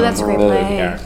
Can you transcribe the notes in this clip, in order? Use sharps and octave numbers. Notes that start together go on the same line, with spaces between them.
G#2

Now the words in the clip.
that's a great the, play. Yeah,